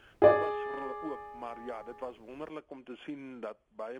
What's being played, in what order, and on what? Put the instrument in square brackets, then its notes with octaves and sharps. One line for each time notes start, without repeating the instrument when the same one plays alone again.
[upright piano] G#4 D5